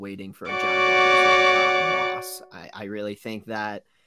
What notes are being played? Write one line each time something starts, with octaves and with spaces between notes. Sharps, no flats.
F#4 C#5 D5 F#5 D6